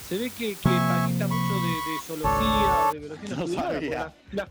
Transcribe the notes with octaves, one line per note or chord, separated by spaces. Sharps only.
C3 F3 A#3 E5 G#5 C#6
B5 C#6
G#1 C#2 D4 A4 C#5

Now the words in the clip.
Se ve que, que Paquita mucho de, de zoología o de biología No las, las